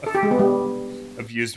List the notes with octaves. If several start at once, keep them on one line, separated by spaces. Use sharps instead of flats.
A4
G4
G#3
B3
G3